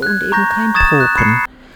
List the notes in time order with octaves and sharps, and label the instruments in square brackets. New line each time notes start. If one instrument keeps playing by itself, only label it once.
[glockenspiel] F#6 G#6
A#5 C#6 G6 A#6
C#6 D#6 G#6 A6 E7
F#6
B5 G#6 C7 C#7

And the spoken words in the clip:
und eben kein Broken.